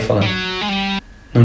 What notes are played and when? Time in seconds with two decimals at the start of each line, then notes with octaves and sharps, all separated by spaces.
0.22 G3
0.26 F#3
0.62 G#3
0.69 G3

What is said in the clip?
falando. Não